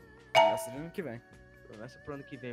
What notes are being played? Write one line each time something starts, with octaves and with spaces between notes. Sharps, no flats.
E5 F#5 A5 A#5